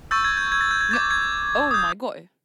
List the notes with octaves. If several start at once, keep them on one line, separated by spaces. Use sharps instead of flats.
C#6 E6 G6 A6
G#6
G6
G#6
A6
G6
G#6
D6 G6 A6
G#6
D#6 G6